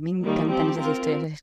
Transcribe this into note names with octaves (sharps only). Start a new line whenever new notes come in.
D#3 G3 A#3 D#4
F3 C4 G4
C4 F4 A#4